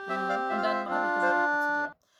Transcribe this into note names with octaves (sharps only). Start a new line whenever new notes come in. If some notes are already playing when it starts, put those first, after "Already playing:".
Already playing: G4
C4 E5 G5
D5 F5
F4 E5
F5
C5 E5
D4
C5